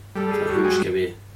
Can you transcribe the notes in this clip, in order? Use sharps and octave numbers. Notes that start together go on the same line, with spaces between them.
G3 A4
G#4
G4
F#4
G#3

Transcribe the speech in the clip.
så här, hur, ska vi,